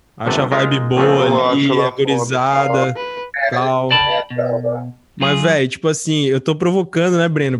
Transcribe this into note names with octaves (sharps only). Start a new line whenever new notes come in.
G1 F#2 C3 A3 A4 B4
G#3 D#4 F4 A#4
A#2 C#3 F3 A3 B3 C4
F5
B4
D5 G5 A5 B5
B2
F#2 F4 G#4